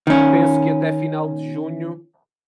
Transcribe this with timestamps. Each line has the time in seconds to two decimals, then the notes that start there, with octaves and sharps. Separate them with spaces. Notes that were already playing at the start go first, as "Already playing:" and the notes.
0.07 D#3 C#4